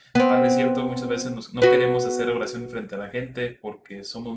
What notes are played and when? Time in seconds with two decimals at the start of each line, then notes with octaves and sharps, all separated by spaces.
0.15 B3 C4
1.62 B3 F#4